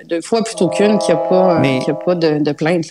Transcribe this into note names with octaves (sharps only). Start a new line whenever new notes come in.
E3 F3 C5 D#5